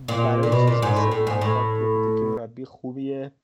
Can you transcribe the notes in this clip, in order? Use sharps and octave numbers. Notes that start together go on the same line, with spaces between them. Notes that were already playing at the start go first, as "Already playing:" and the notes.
A#2
A#2
B2
A#2
G#2
A2
A2
G#2
A2